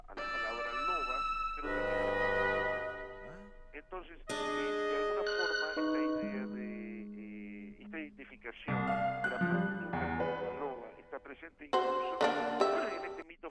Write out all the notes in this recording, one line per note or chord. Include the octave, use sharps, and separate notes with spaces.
D5 E6
E6
D2 G2 B4 D#5
G#3 D4 D#5
C5 F#6
D#4 B4 D#5 C#6
G#3
C2
F5
F#6
F3
G3
E2
B4
F#4 C5
D3 A#3 D4
G4 E5